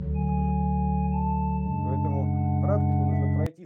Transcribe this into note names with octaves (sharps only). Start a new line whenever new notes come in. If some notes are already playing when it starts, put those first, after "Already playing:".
Already playing: D2 D3 F#3
G#5
A5
F#2 C#3 G#3 D4 A5
F#5
F#5
E5